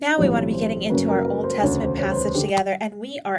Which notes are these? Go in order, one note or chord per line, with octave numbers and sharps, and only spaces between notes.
B1 A2 E3 G3 C4 C#5
C5
F#2 C#3 F#3 A#3 C#4 B4
A#4
B4
C5
E1 D2 C#3 C#5
C5
C#5
C5
B4
D3 G4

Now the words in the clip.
Now we want to be getting into our Old Testament passage together, and we are